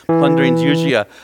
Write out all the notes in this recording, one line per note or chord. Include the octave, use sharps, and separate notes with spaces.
E3